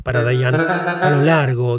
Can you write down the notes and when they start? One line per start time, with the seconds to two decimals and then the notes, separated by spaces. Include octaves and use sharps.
0.14 D3
0.53 D#3
0.58 E3
0.69 F#3
0.73 F3
0.87 F3
1.02 F#3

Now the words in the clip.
para Diane a lo largo